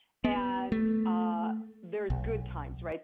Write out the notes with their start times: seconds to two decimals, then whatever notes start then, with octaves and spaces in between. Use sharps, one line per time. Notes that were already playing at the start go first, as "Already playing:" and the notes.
0.24 B3
0.72 A3
2.10 B1